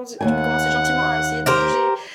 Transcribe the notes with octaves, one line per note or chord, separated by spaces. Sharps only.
D#2 G#2 F#5 G#5
G4 A#4 C5